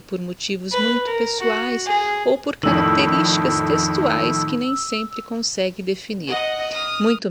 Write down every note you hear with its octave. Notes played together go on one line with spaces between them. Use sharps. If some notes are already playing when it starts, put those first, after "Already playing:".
B4
A#4
F#4
G#4
F2 A2 D#3 A3 D4 E6 F#7
D#5 F#5
D#6 F6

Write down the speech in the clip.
por motivos muito pessoais ou por características textuais que nem sempre consegue definir. Muito